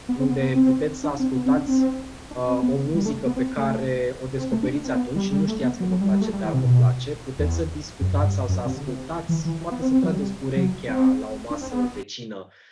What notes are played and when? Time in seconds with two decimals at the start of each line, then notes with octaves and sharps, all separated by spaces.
0.09 B3
0.19 C4
0.30 B3
0.40 B3
0.56 C4
1.04 D4
1.19 C4
1.35 B3
1.46 C4
1.57 D4
1.68 C4
2.31 D4
2.46 C4
2.63 B3
2.94 G3
3.05 A3
3.26 B3
3.36 C4
3.57 A3
4.37 C4
4.52 A3
4.63 D4
4.75 D4
4.84 C4
4.95 B3
5.16 G3
5.32 G3
5.48 A3
5.63 B3
5.80 F#3
5.91 F#3
6.01 G3
6.12 G3
6.21 A3
6.33 G3
6.44 E3
6.54 C3
6.65 B2
7.39 E2
8.01 F#2
8.13 F#2
8.22 G2
8.49 F#2
8.65 C3
8.76 D3
8.87 C3
9.29 E3
9.45 E3
9.61 E3
9.72 B3
9.82 C4
9.92 C4
10.03 F#3
10.13 G3
10.56 F#3
10.88 C4
11.51 D4
11.61 C4
11.71 B3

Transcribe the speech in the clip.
unde puteți să ascultați Uh, o muzică pe care o descoperiți atunci și nu știați că vă place, dar vă place, puteți să discutați sau să ascultați, poate să trageți cu urechea la o masă vecină